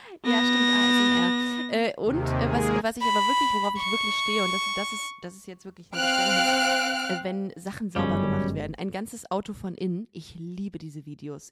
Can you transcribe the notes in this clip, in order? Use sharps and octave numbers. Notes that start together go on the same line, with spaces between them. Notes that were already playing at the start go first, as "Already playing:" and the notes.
B3 A#6
D#2 C3 D#3
G#3 A#3 G#4
B5
C#6
C4 F5 G5 F6 F#6 D7
G1 F#2 G3 G#3 C#4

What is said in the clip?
Ja, stimmt, ASMR. Äh, und äh, was, was ich aber wirklich, worauf ich wirklich stehe, und das, das, ist, das ist jetzt wirklich ein Geständnis, äh, wenn Sachen sauber gemacht werden. Ein ganzes Auto von innen, ich liebe diese Videos.